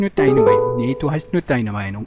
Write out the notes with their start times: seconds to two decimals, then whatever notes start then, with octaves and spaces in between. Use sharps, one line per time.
0.18 G4
0.28 G#4
0.37 A4
0.47 B4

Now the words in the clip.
nur deine Meinung, nee, du hast nur deine Meinung.